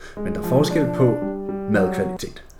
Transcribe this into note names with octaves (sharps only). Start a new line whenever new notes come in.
G#3
F3
D4
D4
G3
G3
F#3